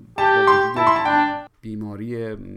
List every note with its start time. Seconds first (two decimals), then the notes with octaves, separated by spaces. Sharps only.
0.18 G4 A5
0.47 C6
0.77 E4 A5
0.87 C6
0.96 A5
1.05 D4 G5